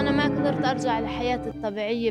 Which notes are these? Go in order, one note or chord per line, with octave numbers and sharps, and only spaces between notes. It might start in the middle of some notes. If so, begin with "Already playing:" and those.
Already playing: A2 F3 G#3
C#3
C#3
D3
D#3
D3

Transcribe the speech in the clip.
أنا ما قدرت أرجع لحياتي الطبيعية